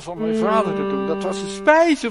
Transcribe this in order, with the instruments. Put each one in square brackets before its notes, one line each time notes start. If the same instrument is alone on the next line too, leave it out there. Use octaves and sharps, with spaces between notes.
[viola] A3
G3